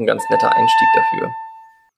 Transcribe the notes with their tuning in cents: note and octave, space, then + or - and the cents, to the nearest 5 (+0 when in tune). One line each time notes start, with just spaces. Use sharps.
A5 +25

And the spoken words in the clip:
ein ganz netter Einstieg dafür.